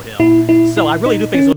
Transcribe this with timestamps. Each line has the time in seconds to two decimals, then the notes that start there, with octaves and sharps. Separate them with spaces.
0.20 A#2 E4
0.49 E4
0.77 E4
1.06 D#4
1.34 C#4